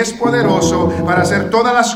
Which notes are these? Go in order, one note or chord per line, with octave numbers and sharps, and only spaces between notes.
C#3
E3
E2
F#2
E3
G1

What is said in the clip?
es poderoso para hacer todas las